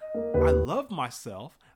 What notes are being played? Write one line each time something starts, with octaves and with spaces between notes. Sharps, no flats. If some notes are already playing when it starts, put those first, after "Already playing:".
Already playing: D#5
A#3
D#2 B4